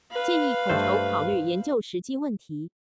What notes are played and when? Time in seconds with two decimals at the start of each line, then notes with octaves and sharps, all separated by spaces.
0.11 B4 F5
0.69 G2 A3 C5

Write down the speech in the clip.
建议统筹考虑研究时机问题。